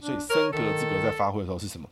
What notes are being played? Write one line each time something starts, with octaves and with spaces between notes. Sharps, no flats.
D4
A#4 C#5
D#3 A4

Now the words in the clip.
所以升格之格在发挥的时候是什么？